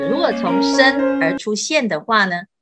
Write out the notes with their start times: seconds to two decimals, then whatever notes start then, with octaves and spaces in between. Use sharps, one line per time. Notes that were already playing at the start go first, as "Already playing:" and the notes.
Already playing: C#4
0.10 G#3
0.29 A#3
0.46 C#4 A#4
0.73 C#5
0.99 C5